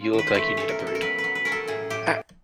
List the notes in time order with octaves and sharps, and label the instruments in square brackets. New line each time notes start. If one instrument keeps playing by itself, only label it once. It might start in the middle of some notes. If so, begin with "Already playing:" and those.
Already playing: [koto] C#4 F4
D#3
B4
C5
A3 B4
C#4 A4
A#4
B2
A4
A#4
F#3 B4
B4
F#3
B4
C#4 A#4
A4
A2 G#4
A2 G4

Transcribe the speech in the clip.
You look like you need a burrito.